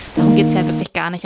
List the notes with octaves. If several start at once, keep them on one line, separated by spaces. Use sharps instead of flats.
D#3 A#3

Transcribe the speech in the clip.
Darum geht's ja wirklich gar nicht.